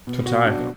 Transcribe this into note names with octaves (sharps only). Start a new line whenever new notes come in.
B2
F#4
D4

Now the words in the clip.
Total, ja.